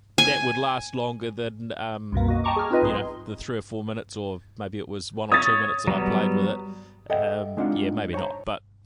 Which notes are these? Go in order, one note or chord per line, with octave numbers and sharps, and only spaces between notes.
G#5
C2 F#2 B2 A#3
A#3 F#4 D#5
D#5 G5 A5 A#5 C#6 D6
G#4 F6
C4 D#4 F4 B4 D#5
B1 G#2 G#4 C6
C#5 D#6 G#6 A6
F#3 G3 B3
A4 D#5 E5 F#5 G5
G#3 C4 D4 D#4 F4 F#5
C5 C#5 F#5 A5 A#5